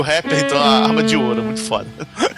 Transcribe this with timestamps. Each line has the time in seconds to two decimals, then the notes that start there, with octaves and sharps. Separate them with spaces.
0.25 C#4
0.62 A3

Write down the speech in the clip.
rapper, então a arma de ouro, é muito foda.